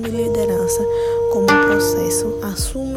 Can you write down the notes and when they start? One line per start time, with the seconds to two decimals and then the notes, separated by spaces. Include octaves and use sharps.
0.15 A#4
1.48 D4